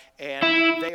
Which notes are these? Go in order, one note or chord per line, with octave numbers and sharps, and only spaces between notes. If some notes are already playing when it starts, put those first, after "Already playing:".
E4